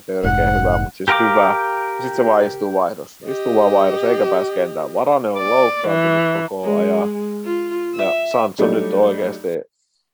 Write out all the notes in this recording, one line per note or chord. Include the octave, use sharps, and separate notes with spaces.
F1 G#2 F#5
G4 A#4 F5 G5 D6
G4 D#5
D5
E3
G#3
F4
E5
F#3 G3 A3 D4 D#4